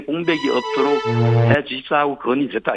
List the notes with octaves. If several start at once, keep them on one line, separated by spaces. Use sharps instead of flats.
B5
A4
A#2